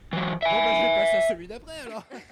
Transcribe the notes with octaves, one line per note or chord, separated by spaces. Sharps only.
E3 F#3
E5 G#5